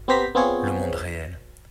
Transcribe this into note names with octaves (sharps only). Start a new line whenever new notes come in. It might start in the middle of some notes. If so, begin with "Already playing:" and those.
B3 C4 G4 C5 A#5 B6
B3 C4 F4 G#4 C#5